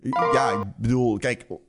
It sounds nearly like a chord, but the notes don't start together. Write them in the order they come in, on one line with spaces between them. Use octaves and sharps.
B5 F5 D6 A#4 C6